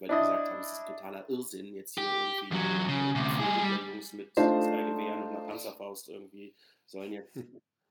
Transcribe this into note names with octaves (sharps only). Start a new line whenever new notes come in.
D4 E4 D#5
G4
E2 F#3
C#3
D2 C3
G3 G#4
G3
A3 D4 D#4 F4 C5